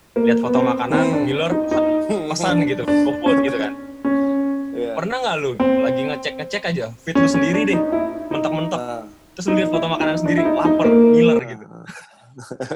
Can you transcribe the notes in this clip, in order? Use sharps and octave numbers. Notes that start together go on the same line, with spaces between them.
A#3
B3
C4
C4
D4
D#4
D#4
D4
D4
C#4
C#4
C4
C#4
C#4
D4
D#4
E4
D#4
D#4
E4
D#4
D4
E4
D#4
D#4
A#3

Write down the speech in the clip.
lihat foto makanan, Hmm. ngiler, pesan, pesan gitu, GoFood gitu kan. Iya. Pernah nggak lu lagi ngecek-ngecek aja feed lu sendiri deh, mentok-mentok, Nah. terus lu lihat foto makanan sendiri, lapar, ngiler gitu.